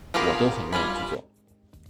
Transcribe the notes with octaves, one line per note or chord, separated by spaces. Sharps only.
B3 F4 G4 G#4 A#4
G3 F4 G#5 B5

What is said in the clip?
我都很愿意去做。